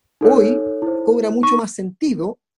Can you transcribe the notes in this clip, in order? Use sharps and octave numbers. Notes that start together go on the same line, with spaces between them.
D#4 A4 C#5
E4 C5
D#4 C#6